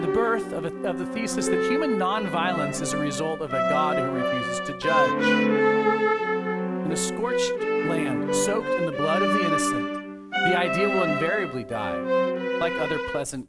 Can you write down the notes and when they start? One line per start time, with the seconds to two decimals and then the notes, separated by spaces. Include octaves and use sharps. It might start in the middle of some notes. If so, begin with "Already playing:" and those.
Already playing: F#3 B3 D4 G4
0.74 F#3 C4
1.43 A4
2.12 D3 G3 C4 B4
2.46 E5
2.80 D5
3.49 F#3 C4 E5
4.17 D5
4.85 D3 A3 C4 C5
5.19 B4
5.54 A4
6.23 F#3 C4
6.90 A4
7.25 B4
7.59 D3 G3 B3 D4 A4
8.27 B4
8.62 C5
8.95 G3 D4 D5
10.32 G3 C4 F#5
10.67 E5
11.69 F#3 C4 D5
12.03 C5
12.38 B4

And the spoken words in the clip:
the birth of, a, of the thesis that human nonviolence is a result of a God who refuses to judge. In a scorched land, soaked in the blood of the innocent, the idea will invariably die, like other pleasant